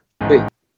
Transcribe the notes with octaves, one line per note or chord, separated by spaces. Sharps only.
A1 G#2 D#3